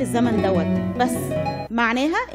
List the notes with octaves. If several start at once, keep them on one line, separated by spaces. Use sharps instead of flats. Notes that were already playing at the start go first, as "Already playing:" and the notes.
Already playing: B2
E4
F#4
G#4
F#3 F#4
F#3 E4
A#2
B3
E4
C#3 F#4
D#5
E3
G#5